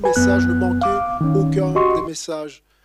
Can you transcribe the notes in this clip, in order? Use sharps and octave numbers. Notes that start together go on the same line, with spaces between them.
B4 G#5
F#2 B3 F#6
F5 D6
D#3 C#4
F#4 G4 D#5 C6 C#6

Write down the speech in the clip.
messages, ne manquer aucun des messages